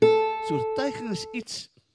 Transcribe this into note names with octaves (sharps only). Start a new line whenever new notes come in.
A4